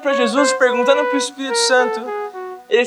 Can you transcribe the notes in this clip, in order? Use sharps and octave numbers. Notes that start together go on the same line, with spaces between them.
C#5
C5
B4
A#4
A4
G#4
F#4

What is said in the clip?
para Jesus, perguntando para o Espírito Santo, ele